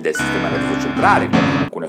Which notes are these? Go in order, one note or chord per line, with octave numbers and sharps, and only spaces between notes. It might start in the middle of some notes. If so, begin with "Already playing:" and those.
C#2 B3 D#4 F#6
A#2 C4 D4 G6
G#2 C3 C4 F4
G1 F2 D3 F3 A3 B3 C#4 D5